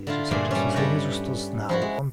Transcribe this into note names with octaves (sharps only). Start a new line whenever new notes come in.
D3 E4 F4
G2 A#2 A3 G#4 B4 D5
G3 C#4
G3 G4 A4 B4 C#5 D#5
F3 E4 F#4
G#3